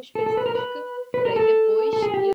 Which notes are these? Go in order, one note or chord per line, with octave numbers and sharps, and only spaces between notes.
A4
A4
B4
A#4
B4
B4
A#4
A4
A4
G#4
G4